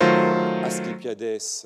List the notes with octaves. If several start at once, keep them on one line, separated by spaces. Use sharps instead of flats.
D#3 F#3 A3 F4 A#4 C5